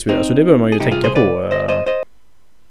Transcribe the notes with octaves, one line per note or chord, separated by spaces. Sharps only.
C4 D#4
G#4
C3 G3 D#4 G4
F4 G#4
G#4 C5
B4 D5
C5 D#5
C5 D#5
C5 D#5